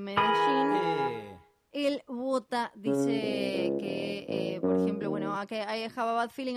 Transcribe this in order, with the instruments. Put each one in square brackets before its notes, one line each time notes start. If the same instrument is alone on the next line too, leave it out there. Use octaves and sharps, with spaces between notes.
[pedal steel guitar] E3 G#4 A#4 B5 D#6
[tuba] C#3
C2
C#2
E1
A1
F#2
D#2